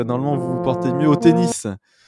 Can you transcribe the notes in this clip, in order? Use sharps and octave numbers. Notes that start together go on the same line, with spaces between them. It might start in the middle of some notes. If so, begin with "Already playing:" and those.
Already playing: A2 E3
F3
B2 A#3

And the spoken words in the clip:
Et normalement, vous vous portez mieux au tennis.